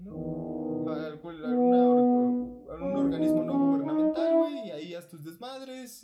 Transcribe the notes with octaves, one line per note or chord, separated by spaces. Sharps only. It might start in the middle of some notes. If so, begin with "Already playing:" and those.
E2 D#3
B3
E2 B2 C#4
D#4
C#4
D#4
E4